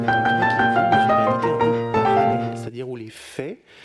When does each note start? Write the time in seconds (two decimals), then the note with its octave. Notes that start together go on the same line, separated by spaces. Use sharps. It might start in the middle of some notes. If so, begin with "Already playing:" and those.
Already playing: A#2
0.08 G5 G6
0.25 A#2 G5 G6
0.42 A5 A6
0.59 A#2 G5 G6
0.76 F5 F6
0.92 A2 G5 G6
1.09 D#5 D#6
1.26 A#2 C5 C6
1.43 A#4 A#5
1.60 A#2 A#4 A#5
1.94 A2 A4 A5
2.05 G4 G5
2.17 F5
2.27 A#2